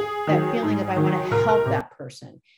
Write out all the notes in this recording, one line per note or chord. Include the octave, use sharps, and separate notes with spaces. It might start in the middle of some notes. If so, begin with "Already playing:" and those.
Already playing: G#4
D#3 F#3
G#2
D#3 F#3
C2 A#4
A#4
C3